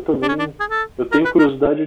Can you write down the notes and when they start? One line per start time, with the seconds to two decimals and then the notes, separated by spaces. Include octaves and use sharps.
0.23 D4
0.28 C#4
0.39 D4
0.60 G#4
0.70 A4
1.12 A#4
1.25 B4
1.39 A#4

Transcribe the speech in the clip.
também eu tenho curiosidade